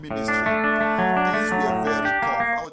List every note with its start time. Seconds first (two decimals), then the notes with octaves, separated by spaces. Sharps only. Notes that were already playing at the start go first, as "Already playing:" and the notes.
0.11 A2
0.28 D4
0.46 A3
0.64 D4
0.81 A3
0.98 F#3
1.17 D4
1.34 A3
1.52 F#3
1.70 A2
1.87 D4
2.05 G4
2.22 A#3
2.40 A#3